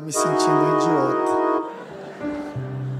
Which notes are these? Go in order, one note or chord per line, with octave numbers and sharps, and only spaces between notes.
D#4 E4 F#4 G#4 A#4 D#5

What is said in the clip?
me sentindo um idiota.